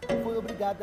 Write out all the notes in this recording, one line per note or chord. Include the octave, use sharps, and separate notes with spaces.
B4
A#2 F3 G#3 B3 C#4 C#5
D#4 D#5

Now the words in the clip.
foi obrigado